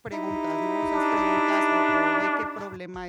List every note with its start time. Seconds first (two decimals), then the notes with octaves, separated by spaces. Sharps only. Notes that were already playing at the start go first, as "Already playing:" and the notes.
0.12 D#4 E4 G4
0.93 D4